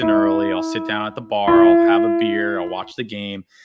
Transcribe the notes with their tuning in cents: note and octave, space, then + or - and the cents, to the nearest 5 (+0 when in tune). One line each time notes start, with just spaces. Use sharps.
E4 -30
E4 +45